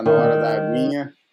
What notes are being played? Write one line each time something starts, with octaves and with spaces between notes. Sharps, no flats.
D#3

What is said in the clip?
na hora da aguinha,